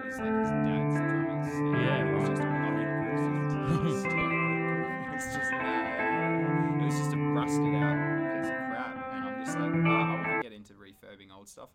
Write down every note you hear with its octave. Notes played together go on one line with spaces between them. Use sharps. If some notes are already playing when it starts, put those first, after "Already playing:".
Already playing: C4
A3
D3
D3
C4 E4
D3
D3
G3 E4
D4
E4
D3
C4
D4
D3 E4
C4
D3
C4
G3
C4
E3 C5
D5
E3 G4 C5
C4
C4
C4
C4
C5
C4 E4 A4
C4
E4 A4
E3
D3
D3
C4
D3
D3
D3
D4
C4 E4
C4
C4
C4
C4
C4
E3 D4
E3
A4 D5
C4
C4 E4 A4